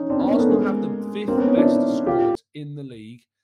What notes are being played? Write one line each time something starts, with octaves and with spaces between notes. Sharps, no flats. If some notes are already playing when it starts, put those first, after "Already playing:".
Already playing: C#4 D#4
C4 D4
B3 C#4
A#3
A3 B3
G#3 A#3
A#3 C4
B3 C#4
C#4 D#4
D4 E4
F4 G4